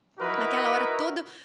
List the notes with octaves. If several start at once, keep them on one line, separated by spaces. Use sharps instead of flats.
D#4 E4 F#4 A#4 B4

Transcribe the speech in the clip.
Naquela hora, todo,